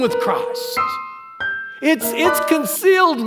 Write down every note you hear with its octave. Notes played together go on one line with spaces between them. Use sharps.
A#4 B4
C6 D#6 E6 C7
G6
A#3 A#4 E5
D5 D#5 A5 B5 D6 F#6